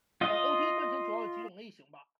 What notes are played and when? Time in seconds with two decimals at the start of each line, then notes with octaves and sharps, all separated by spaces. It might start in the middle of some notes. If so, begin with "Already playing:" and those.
0.21 F4 D#5